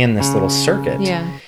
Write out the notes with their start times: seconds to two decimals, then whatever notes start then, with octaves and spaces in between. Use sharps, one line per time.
0.20 C#3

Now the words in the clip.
in this little circuit Yeah.